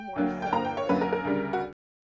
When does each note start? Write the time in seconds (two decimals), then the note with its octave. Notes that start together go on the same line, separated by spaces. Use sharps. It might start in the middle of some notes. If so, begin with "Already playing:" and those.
Already playing: G5
0.16 D2 D3 F#3 A#3
0.42 G5
0.52 G2 D3 A#3 A#5
0.65 G5
0.77 C#5
0.89 F#2 D3 F#3 A#3 B4
1.01 A#4
1.13 A#4
1.25 D2 C#3 G3
1.53 F#4